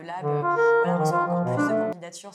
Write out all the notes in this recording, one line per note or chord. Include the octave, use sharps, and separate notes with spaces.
D3
F4
A#4
F3
D#3
F4
F3
B2
D4
A3